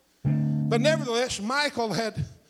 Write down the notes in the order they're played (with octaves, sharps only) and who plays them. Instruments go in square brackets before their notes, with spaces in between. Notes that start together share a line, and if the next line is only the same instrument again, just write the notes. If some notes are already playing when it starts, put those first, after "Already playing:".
[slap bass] D3 A3 C4